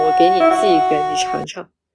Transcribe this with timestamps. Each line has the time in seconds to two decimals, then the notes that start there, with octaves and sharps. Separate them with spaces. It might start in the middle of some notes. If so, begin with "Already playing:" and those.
Already playing: F#4
0.40 E4
0.50 F#4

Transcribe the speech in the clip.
我给你寄一根，你尝尝。